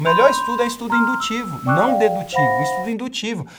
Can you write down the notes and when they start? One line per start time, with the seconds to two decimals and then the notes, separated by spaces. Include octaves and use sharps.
0.06 B5 C6 G6 F7
0.90 A#5 C6 F6
1.20 E6
1.66 D5 G5 C#6 D6 E6 F#6
1.86 D5 F5 G5
2.32 C5 F5 F#5 B5 A#6